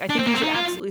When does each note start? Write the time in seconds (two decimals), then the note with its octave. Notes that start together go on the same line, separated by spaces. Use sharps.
0.09 D4
0.19 C4
0.27 A#3
0.34 C4
0.43 D#4
0.55 F4